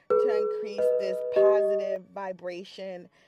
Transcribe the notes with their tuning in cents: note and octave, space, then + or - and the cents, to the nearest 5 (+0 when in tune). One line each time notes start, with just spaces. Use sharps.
G#4 +40 B4 -15
B4 -5 D#5 +0
G4 +0 D#5 +0